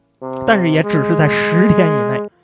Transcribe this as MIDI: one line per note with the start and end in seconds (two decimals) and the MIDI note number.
0.22 0.80 48
0.84 2.26 56